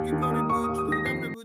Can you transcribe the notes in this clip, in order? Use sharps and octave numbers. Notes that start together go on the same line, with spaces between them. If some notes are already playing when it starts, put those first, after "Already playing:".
Already playing: D#2
D#3
D#6
A#3
D#2 C#6
D#6
D#2
D#6
D#3 A#6
F2 C7